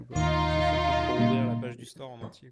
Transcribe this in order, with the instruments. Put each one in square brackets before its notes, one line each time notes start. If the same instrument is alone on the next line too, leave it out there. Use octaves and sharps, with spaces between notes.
[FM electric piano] D#2 A2 D#3 [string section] D#4 F4
[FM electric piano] A#2 C#3 G3